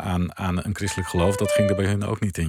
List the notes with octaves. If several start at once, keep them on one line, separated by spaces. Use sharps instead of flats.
A5
B4
D5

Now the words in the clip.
aan, aan een christelijk geloof, dat ging er bij hun ook niet in.